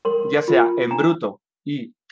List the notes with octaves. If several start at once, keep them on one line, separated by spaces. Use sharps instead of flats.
A#4 C6
F4
D4 A#5